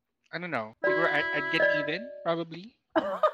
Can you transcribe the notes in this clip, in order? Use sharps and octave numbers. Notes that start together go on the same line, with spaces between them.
E4 F#4 D5
D5 D#5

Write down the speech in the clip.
I don't know, siguro I, I'd get even, probably.